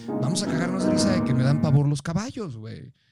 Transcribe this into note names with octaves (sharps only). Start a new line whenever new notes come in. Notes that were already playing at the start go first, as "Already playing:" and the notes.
Already playing: A#2
C#3 G#3 D#4 G#4
F#2 C#3 F#3 B3
D#2 G#2 D#3 F#3 B3 D#4
A#2